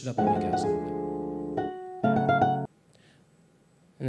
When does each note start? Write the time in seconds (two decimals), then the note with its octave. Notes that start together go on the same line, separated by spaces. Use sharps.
0.17 D2 D3 F3 G#3 F#5
0.27 G#5
0.35 F#4 F#5
0.53 F#5
0.63 G#4 G#5
1.57 F#4 F#5
2.03 C#3 F#3 A3 F5
2.16 F#5
2.29 F5
2.41 F#5